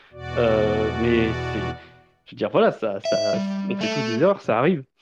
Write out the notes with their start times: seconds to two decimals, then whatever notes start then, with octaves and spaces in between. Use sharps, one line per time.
0.12 E2 B2 F#4 D5
3.05 E5
3.34 G3
3.81 A3